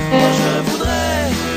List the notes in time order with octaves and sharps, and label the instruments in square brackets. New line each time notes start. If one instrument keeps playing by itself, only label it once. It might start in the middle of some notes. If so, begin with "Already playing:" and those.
Already playing: [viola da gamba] D#3
[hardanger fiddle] C4